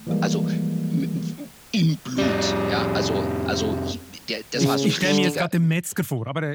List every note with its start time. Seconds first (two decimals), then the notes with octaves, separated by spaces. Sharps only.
0.07 E3 F3 G3 G#3 A#3
2.18 F2 G3
4.55 C#3
5.05 D3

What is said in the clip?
also im Blut. Ja, also, also der, das war so Ich, ich stelle mir jetzt gerade den Metzger vor, aber äh,